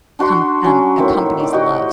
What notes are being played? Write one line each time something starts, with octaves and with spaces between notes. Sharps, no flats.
D4 F#4 B5 C6
F#3 C#4
A2 D#3 C4 E5
D5 D6
F#4 G4 D#5